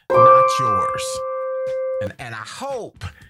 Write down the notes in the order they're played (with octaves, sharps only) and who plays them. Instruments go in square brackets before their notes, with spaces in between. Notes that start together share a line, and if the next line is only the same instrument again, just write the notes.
[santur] C5 D6